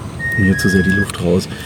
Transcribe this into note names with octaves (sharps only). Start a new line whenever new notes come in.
A#6
G#6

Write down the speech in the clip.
mir zu sehr die Luft raus.